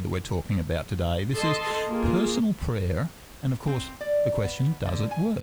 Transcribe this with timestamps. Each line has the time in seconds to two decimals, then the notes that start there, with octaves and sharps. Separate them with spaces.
1.36 A4 D#5 A5 C6
1.87 A#3 F4 G#4
3.67 C4
4.01 D5
4.43 B3
4.86 D3
5.11 G#5